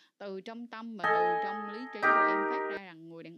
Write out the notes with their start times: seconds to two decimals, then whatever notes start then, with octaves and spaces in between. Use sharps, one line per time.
1.04 A4 D#5 G#5
2.03 D#4 G4 A#4